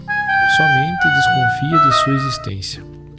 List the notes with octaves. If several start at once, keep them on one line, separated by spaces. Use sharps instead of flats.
G#5
G5
F#5
E5
D#5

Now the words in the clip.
somente desconfia de sua existência.